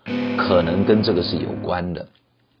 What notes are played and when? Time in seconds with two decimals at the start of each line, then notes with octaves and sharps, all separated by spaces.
0.08 G#2 B3